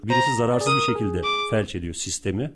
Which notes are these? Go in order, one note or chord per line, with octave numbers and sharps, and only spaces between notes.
C5 A#5
D5
G#4
A#4 D#6
A#4
G#4
D6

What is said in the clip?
Birisi zararsız bir şekilde felç ediyor sistemi.